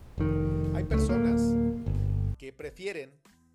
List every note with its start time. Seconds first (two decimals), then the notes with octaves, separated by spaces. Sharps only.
0.18 F1 D#3
0.91 C#2 A3
1.07 D1 A#3
1.86 G1